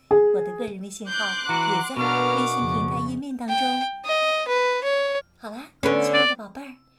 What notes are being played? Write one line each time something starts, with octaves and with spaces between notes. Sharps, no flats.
G#4
C6 D6 F#6 G6
E3 F#4 F#5 A#5
B2 A#3 B3 D4 F#5 C#6 D6 F6
F2 C#3
G5
D#5
B4
C#5
D3 B3 C#4
D5